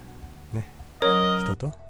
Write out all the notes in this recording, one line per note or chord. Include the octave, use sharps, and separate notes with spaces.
F#3 C#4 A#4 C#5 D#5